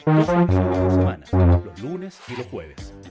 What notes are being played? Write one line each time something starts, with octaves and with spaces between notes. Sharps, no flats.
D#3
F3
F#2
F#2
F2